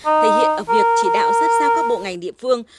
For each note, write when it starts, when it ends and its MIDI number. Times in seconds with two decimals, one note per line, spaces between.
0.06 0.57 63
0.69 1.02 70
1.05 2.11 70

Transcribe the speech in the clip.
thể hiện ở việc chỉ đạo sát sao các bộ ngành địa phương